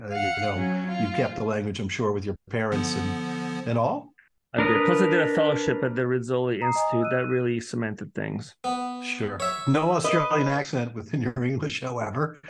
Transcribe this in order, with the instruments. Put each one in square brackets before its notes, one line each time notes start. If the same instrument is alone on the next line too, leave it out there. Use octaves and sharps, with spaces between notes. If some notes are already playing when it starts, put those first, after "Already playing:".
[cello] F5 F#5
F#3 C#4
F4
[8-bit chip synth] D3 F3 B3
[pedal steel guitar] D4 A#4 B4 D#6
[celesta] A#5 D#6 C7
D#5 G#5 D#6
E6 F#6 D#7
[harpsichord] B3
C#5 E5
[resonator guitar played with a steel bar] B4 D#5